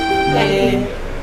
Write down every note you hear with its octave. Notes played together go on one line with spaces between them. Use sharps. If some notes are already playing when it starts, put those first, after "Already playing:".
Already playing: E4 G5
G4
D3
G4
B2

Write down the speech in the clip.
La Eh,